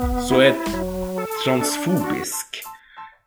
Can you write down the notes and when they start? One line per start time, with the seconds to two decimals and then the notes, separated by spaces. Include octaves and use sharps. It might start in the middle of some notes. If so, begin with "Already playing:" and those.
Already playing: B3
0.31 E4
0.73 F#3
1.18 A4
1.60 D4
2.04 F#4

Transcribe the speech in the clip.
så er et transfobisk